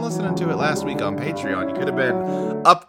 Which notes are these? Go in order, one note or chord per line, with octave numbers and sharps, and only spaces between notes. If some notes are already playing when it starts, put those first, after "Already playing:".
Already playing: E3
F#3
C#2
F#3
C#2
G3
D3
G2
G2
C#4
E4
F#3
E4
F#3
D3
A3